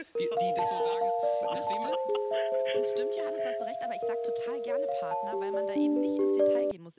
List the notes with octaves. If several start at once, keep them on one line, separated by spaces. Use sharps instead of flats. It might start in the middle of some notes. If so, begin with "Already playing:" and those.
A#4
F5
A5
A#4
F5
D5
A5
A5
C5
G#4
E5
C5
G#4
G#4
E5
E5
F5
F5
A#4
A#4
A#4
C#5
F5
A5
G4
D5
D4
B4
G4
D5